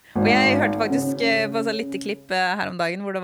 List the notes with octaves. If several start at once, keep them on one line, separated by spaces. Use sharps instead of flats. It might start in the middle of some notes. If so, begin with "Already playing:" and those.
G#1
C#3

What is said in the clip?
Og jeg hørte faktisk eh, på et lite klipp eh, her om dagen hvor det